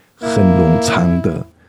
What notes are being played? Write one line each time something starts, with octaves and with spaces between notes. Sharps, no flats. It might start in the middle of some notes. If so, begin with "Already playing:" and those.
A#3 E4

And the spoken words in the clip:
很冗长的